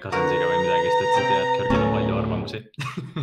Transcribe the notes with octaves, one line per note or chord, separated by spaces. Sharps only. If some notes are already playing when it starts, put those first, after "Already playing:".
D3 F#4 A#4 B4 A#5
C3 G5
D2 A2 B3 C#4 A4